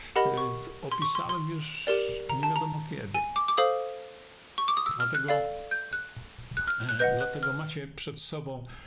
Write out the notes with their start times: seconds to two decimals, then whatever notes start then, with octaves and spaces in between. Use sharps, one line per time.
0.16 G4 A#4 D#5 F#5 B5
0.37 C#6
0.91 C6
1.02 C#6
1.15 C6
1.29 C6
1.87 G4 A#4 D5
2.29 A#5
2.43 A5
2.56 A#5
3.14 G#5
3.36 D6
3.48 D6
3.57 A4 C5 F5 D#6
4.58 C#6
4.68 D6
4.77 D#6
4.86 E6
5.00 F6
5.15 F#6
5.28 A4 D5 F5
5.71 G6
5.93 F#6
6.57 F#6
6.67 F6
6.89 F#6
6.99 B4 D#5 F#5 G6
7.21 F#6
7.43 F6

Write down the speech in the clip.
y, opisałem już nie wiadomo kiedy. Dlatego, dlatego macie przed sobą